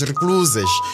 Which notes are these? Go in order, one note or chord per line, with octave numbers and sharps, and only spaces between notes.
D#6
B5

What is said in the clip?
reclusas